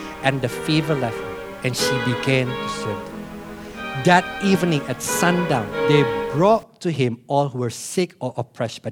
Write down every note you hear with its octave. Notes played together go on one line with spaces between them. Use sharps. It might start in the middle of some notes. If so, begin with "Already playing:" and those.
Already playing: D#3 G3 C#4 D#4 G4
E3 G3 B3 G4 A#4
G3 C#4
D#3 A#3 C#4 G#4 B4
D#3 G#3 C#4 A#4 C#5
E3 G#3 B3
G3 A#3 C#4 D#5 G5
D#3 A#3 C#4
D#3 G3 A#3 C#4 G#4 B4
D#3 G#3 C#4 A#4 C#5